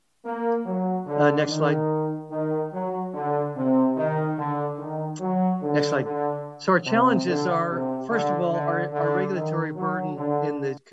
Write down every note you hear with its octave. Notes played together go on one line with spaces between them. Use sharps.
A#3
F#3
D3
D#3
D#3
F#3
D3
C3
D#3
D3
D#3
F#3
D3
D3
C3
D3
C3
D3
D3
D3
D#3
F#3
D3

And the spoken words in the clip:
Uh, next slide. Next slide. So our challenges are, first of all, our, our regulatory burden in the